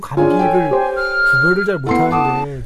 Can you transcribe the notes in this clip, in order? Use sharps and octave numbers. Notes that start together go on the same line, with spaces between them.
D4 F4 G#4 C#5 G#5
A4 C#5 G5
G4 C5
F6
B3 E4 A4 F#5 C6 C7
F#5 A5 D6 D#6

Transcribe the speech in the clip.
감기를 구별을 잘 못하는데,